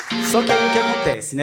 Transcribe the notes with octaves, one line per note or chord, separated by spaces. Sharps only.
A#3 F4 G4 G#4 C5
A#4 C#5 G5 A#5 D6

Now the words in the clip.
Só que aí o que acontece, né?